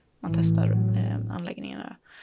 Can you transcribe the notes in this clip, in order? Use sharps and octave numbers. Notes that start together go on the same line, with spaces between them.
A1 A2 E3
F#3